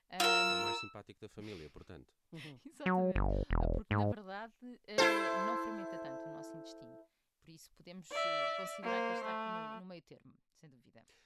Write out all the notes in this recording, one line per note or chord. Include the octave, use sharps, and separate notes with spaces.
F4 A#4 E6
F#3
G1
E1
G#2
E4 A4 C5
D5 E5
A#3 C5
A3